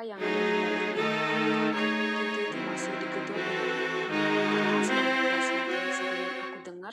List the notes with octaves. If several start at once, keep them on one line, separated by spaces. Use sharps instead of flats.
F#3 A3 D#4 G#4
D#3 A3 D#4 A4
A3 D#4 G#4 C#5
D#3 F#3 C4 E4
E3 C4 F#4 A4
D#3 G#3 D#4 F#4
C4 E4 C5
C4 F#4 C#5